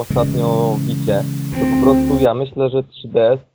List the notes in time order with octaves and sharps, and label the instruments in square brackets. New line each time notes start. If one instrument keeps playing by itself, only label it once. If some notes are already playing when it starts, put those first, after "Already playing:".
[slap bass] C#3 E3 G#3
[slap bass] D2 [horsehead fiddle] C4